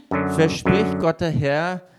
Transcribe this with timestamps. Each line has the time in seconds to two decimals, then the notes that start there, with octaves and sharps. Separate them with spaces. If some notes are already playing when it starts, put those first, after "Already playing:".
0.11 F#2 D3 F#3
0.65 F#2 D3 F#3